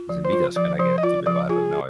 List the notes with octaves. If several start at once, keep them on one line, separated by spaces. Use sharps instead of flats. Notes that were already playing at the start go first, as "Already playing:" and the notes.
Already playing: F4
F3
C5
F4
F3 D5
F3 C5
D#5
F4 D5
F3 D5
F4 G#4